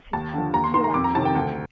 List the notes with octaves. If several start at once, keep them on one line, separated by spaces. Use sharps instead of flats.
D#2 A5
D3 F3
D#2 A#5
C6
D#3 C6
A#5
F2 D6
A#5
C3 D#3 A5
G5
D2